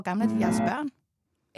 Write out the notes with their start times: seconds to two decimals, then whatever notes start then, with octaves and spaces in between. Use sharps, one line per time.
0.22 A2 A3
0.42 B1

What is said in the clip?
gamle er de jeres børn?